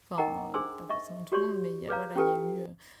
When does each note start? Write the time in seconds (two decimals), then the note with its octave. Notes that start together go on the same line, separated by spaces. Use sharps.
0.18 D#4 A#4 D#5 F#5 G5 A#5
0.54 D4 G#4 C5 G#5 C6 E6
0.89 D#5 E5 C#6
1.32 F#4 G4 C#5 D5 C6 C#6
1.89 G#4 B4 C#5 D5 F5 A#5
2.16 C#4 F4 G4 A4 B4 G5